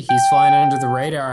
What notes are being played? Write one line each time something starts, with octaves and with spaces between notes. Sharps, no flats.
G5